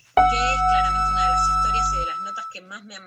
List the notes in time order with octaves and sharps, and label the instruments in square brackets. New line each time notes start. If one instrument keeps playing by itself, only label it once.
[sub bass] G1 [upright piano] F#5 [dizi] E6